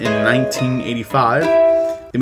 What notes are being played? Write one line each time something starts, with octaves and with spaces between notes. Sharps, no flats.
G#3 G#4 B4 C#5 D#5 E5
C3 C5 D#5
G2
E4 G4 E5